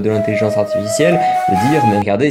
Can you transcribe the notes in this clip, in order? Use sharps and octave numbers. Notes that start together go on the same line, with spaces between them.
E5
D#5
D#5
E5
D#5
F#5
F#5
G#5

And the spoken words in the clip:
de l'intelligence artificielle, de dire mais regardez